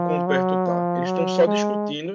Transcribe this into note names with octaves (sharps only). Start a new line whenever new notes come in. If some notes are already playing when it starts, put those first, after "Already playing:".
Already playing: F3
F#3
F3
F#3
G#3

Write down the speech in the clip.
quão perto tá. Eles estão só discutindo